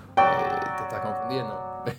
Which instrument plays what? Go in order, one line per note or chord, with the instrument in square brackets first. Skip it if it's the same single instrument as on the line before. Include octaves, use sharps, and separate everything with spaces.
[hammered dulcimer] F#3 F#4 D5 [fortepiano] G5